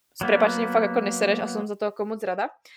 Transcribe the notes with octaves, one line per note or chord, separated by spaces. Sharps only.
F#3 A#3 B3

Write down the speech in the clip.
s prepačením fakt ako nesereš a som za to ako moc rada.